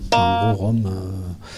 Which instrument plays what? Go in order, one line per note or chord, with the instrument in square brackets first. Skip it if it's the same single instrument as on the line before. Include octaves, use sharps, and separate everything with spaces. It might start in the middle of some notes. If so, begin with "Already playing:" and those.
[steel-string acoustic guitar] A#3